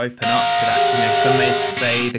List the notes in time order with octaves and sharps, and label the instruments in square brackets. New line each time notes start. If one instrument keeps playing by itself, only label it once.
[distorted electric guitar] G#3 A#4 [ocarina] F5
[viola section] G4 G#4 F#5
[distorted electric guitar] C#4 G4